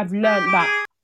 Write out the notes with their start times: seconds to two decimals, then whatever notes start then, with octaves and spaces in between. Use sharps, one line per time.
0.23 G4
0.47 D6
0.59 G#4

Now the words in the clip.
I've learned that